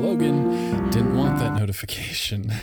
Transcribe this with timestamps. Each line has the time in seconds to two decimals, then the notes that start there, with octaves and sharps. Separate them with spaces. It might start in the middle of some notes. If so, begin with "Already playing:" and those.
Already playing: A#3
0.19 F3
0.45 F3
0.72 C2
0.99 C3
1.24 D3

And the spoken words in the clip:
Logan didn't want that notification.